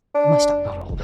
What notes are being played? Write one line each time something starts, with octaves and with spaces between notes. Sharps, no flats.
D4